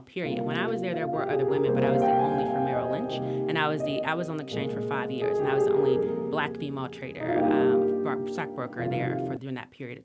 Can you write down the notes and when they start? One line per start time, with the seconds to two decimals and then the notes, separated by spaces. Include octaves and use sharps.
0.23 C3 G3 A#3 F4
0.59 F4
0.94 F4
1.13 G4
1.30 G#4
1.48 A#4
1.65 C3 G3 A#3 C5
1.84 F5
2.02 G5
2.19 G#5
2.37 F5
2.73 D#5
3.08 C3 D#3 G3 A#3 G4
3.80 D#5
4.51 A#2 G#3
5.22 G#4
5.39 G4
5.58 G#4
5.76 A#4
5.93 F2 C#3 G3 A#3 G#4
7.20 D#4
7.28 F4
7.35 G2 G3 A#3 G4
8.78 F2 C3 D#3 G3 F4
9.02 F4